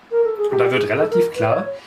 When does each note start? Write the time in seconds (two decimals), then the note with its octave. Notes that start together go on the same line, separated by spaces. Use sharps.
0.12 A#4
0.24 A4
0.37 G#4
0.50 G4
0.74 G#4
0.98 A4
1.11 A#4
1.36 B4
1.47 C#5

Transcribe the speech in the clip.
Und da wird relativ klar,